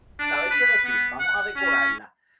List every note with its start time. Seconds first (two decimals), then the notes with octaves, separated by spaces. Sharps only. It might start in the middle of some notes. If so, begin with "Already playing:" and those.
0.19 D4
0.51 B4
0.85 B3
1.19 F#5
1.56 C#4